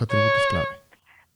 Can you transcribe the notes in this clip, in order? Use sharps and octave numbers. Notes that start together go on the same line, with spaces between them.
C#5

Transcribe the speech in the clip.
atributos clave?